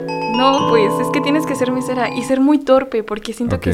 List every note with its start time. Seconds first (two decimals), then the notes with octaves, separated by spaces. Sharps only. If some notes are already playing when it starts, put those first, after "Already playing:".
Already playing: E3 A3 C#4 F#4
0.09 A5
0.22 A5
0.34 B5
0.53 C#6
0.58 C3 E3 A3 D4 C6
1.56 D2 C3 E3
2.06 G#5